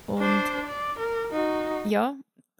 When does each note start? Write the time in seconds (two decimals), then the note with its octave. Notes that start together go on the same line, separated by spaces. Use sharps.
0.19 D4 C5
0.66 D5
0.99 A#4
1.33 D#4 F#4